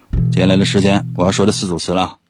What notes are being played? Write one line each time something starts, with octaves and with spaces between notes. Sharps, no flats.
B2 E3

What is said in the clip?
接下来的时间我要说的四组词了。